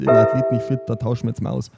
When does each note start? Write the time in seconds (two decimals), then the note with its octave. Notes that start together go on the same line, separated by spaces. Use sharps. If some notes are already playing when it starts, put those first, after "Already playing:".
0.07 E4 G4 A4 B4 E5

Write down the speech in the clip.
irgendein Athlet nicht fit, da tauschen wir jetzt mal aus.